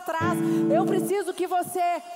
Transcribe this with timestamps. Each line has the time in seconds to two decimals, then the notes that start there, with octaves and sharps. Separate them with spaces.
0.20 D3 E3 G3 A3